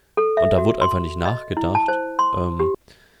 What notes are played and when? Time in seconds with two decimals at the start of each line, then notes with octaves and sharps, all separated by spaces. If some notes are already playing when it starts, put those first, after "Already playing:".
0.17 A4
0.37 E5
0.58 F#4
0.81 C6
1.25 D#5
1.57 E4
1.75 A5
1.88 C5
2.19 C6
2.60 G4